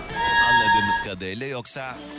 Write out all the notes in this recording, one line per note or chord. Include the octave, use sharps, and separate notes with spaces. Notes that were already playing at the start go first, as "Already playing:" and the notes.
A#5 G#6